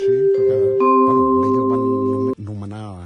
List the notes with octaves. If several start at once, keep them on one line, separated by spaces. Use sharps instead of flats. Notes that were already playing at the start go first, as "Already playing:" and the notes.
Already playing: G4
C5
C4